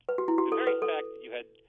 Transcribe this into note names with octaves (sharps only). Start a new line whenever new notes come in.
B4
F#4
E4
F#4
A4
B4
A4